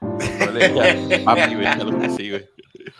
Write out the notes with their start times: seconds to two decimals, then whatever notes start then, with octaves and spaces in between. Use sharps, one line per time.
0.02 A2 G3 D4 F4
0.63 G2 D#3 G3 C4 D#4
1.27 A#2 A3 D#4
1.89 C3 F3 A3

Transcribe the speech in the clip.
Decía papi, güey, algo así, güey.